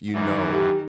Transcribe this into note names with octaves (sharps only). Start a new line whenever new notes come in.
F#2 D#3 E3
G4